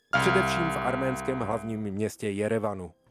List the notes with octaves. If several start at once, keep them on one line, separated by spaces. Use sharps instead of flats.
C2 F5 F6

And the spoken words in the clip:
Především v arménském hlavním městě Jerevanu.